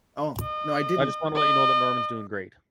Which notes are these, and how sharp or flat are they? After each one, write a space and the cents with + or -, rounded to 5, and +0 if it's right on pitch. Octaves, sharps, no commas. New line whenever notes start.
D#5 -35
D#5 -40